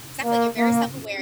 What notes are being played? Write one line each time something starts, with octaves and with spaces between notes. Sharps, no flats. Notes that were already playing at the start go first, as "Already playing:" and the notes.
A#3
A#3